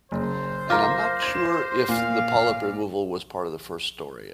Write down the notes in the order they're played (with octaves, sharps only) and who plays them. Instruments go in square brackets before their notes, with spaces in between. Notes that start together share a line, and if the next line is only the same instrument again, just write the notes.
[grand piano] F#1 [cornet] C5
[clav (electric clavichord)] F4 A#4 [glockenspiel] D6 F6 A#6
[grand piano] G#6 E7
[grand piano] A#2 [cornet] F5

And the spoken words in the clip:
And I'm not sure if the polyp removal was part of the first story.